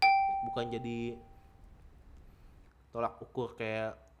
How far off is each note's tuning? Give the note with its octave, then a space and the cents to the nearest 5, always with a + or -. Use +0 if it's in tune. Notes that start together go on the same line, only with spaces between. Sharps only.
G5 -5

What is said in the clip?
bukan jadi tolak ukur kayak